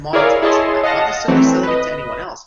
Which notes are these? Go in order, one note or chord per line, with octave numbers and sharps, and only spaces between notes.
E4 G#4 A#4 C#5 D5 F5
E4 G#4 C#5 D#5 A5 C6
D#5 F5 F#5 A5 A#6
E3 F#3 A3 C4
B4 D#5